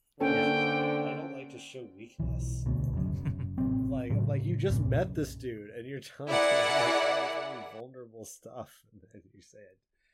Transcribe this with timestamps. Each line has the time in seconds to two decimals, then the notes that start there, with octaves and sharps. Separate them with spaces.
0.20 D3 A#3 C#4 A4 C5 G5
2.20 B1 E3
2.66 D2 B2
2.93 F#1 F#2
3.58 A1 C3 C4
4.10 A2 C#3 F#3
4.69 B1 F#2 A#2 C#3
6.27 E4 G#4 A#4 D5 F#5